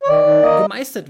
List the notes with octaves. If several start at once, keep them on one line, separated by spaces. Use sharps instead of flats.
C#5
D#3 D5
D#3
A#3 D#5